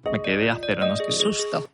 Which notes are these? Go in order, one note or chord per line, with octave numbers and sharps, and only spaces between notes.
G#4 D#5
D5
F4
D5
D5 D#5
G#4
G#4
G#4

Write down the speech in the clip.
Me quedé a cero. Nos quedé Susto.